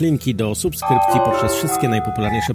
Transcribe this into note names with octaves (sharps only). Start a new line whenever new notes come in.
D5 G5 A5 D6 D#6
F4 C#5 C6
E4 G4 E6
F#5 D#6
G#5 A6 B6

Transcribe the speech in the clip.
linki do subskrypcji poprzez wszystkie najpopularniejsze